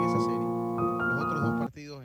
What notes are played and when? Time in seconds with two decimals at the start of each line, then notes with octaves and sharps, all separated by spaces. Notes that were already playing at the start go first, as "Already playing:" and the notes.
Already playing: A#2 F3 B5 C#6
0.14 A#2 F3
0.78 A#2 D#6
0.82 F3
1.00 F6
1.21 D#6
1.41 A#2 F3